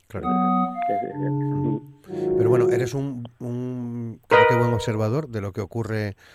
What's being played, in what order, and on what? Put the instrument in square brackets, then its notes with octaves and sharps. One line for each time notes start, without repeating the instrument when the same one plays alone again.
[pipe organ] F#3 B3 F#5 D#6
F5
C#3 D4
[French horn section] G#2 D#3 F#3 F4 F#4
[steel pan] A#4 B4 D#5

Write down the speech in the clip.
Claro. Eh, eh, mm. Pero bueno, eres un, un, creo que buen observador de lo que ocurre